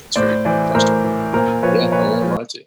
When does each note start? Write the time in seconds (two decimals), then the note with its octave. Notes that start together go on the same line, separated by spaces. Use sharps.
0.16 A2 C5 D5
0.45 E3 C5 D5
0.75 A2 A#4 C5
1.04 E3
1.33 A#2 A#4 C5
1.63 F3 B4 C#5
1.92 A#2 B4 C#5
2.21 F3